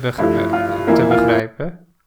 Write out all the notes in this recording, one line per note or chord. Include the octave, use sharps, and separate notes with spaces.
G2 F3 A3 E4
F4
F2 E3 A#3 E4
F4